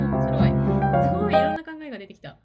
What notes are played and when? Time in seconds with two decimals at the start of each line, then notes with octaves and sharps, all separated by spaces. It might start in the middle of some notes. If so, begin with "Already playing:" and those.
Already playing: C#2
0.12 C3
0.40 C#2
0.67 G3
0.82 G5
0.93 F2 C#5 F5
1.21 G#3
1.33 D#5 G5